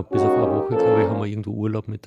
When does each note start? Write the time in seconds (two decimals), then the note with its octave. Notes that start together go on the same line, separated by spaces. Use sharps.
0.12 D#2 D#3 G#3 C#4 F#4
0.42 G4
0.72 A#2 F3 A#3 C#4 A4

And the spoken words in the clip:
bis auf eine Woche, glaube ich, haben wir irgendwo Urlaub mit